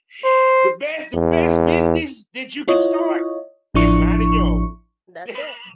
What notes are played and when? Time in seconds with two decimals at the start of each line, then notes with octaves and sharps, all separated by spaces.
0.25 C5
1.14 E2
2.68 E4 F4 C#5 D#5
3.75 A1 F3 D4 E4 C#6